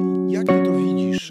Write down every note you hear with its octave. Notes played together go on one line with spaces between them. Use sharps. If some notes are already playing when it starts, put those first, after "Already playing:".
Already playing: F#3 C#4 F#4 C#5
F#3 C#4 F#4 C#5